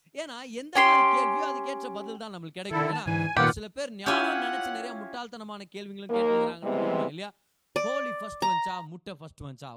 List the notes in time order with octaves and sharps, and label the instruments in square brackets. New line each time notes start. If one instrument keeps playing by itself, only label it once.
[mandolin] C#4 G4 C6
[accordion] D3 E4 A4 [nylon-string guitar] D#3
[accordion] A5
[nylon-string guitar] G#2 D3 E3 [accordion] G#5
[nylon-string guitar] A#2 D#3 A#3 [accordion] B3 F4 F#5 [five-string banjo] G4
[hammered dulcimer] C#4 E4 F4 [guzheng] G4 G#5 [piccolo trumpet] F#5
[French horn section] D#2 A#3 A#4
C3 E3 G3 G#3 B3 C4
[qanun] D5
A#5